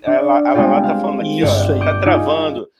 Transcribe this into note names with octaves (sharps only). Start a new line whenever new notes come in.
D4
G3 G#3 B3 C4 F4 G4
C5 F5
G1
D6 G6 C#7 D#7
D#4 F4 G#4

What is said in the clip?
Ela, ela lá tá falando aqui, isso ó, aí. tá travando.